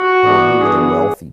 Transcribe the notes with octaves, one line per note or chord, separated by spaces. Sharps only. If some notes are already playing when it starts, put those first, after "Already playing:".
Already playing: F#4
E3 B3 D4
E3 B3 D4 G#4